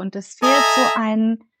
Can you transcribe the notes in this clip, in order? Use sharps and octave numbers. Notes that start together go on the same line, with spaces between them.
A4 D#5 E5 G#5 A#5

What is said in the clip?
Und es fehlt so ein,